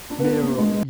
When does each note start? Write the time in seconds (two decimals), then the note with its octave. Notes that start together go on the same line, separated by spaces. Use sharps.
0.10 D4
0.20 B3
0.26 D4
0.42 A#3
0.58 G#3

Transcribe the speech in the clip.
mais euh, il